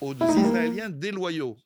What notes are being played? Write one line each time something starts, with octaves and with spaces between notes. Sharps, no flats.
E4
D#4
G3
A#3